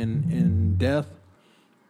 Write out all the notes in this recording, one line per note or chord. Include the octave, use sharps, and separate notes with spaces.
A2
D3
E3
F3
F#2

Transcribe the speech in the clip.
and, death